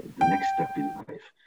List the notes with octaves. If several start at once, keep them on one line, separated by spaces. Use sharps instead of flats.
G5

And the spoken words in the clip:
the next step in life?